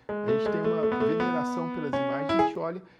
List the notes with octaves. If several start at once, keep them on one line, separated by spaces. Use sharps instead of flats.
G#3
A3
G#3
A3
A3
B3
A3
B3
C#4
E4
G#4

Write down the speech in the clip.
A gente tem uma veneração pelas imagens, a gente olha